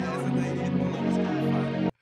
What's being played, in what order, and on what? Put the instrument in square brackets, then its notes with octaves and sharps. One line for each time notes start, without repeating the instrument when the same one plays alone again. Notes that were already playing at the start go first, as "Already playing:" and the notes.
Already playing: [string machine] F2 C#3 F#3 B3
F#2 C#3 F#3 A#3 D#4